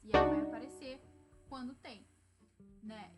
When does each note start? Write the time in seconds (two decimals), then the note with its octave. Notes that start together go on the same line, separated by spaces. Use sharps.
0.13 C#2 D4 D#4 F#4